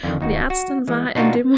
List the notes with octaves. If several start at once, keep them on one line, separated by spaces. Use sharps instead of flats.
F2 D3 D#3
D#2 D#4 F#4
F#4
E3 G#3
B2 D4 D#4 F4 F#4 A#4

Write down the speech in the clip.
und die Ärztin war in dem